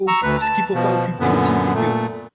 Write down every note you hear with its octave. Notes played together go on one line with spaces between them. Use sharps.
A#5 C#6 E6
D2 B4
A5
B2 F3
F#2 A#2 D3 B3
A#2 A3